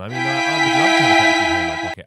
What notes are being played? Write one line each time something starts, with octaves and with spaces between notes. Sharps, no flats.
E4 F5 G5 G#5 B6